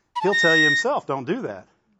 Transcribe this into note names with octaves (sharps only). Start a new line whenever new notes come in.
B5
A5
A#5
A#6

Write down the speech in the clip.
He'll tell you himself, don't do that.